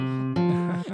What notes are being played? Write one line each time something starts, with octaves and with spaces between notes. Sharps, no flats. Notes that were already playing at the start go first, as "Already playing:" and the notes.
Already playing: C3
F3